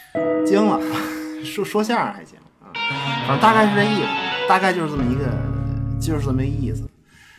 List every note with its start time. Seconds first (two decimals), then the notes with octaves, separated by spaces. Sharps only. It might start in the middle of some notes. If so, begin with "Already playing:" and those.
0.15 D#4 B4 E5
2.76 A#4
2.90 C#3
3.06 A#3
3.20 B2
3.38 A#2
3.58 C#3
3.82 C#4
4.02 A4
4.17 F#3
4.32 B4
4.97 D1 C#3